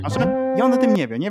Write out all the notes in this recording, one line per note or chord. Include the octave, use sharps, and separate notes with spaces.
C4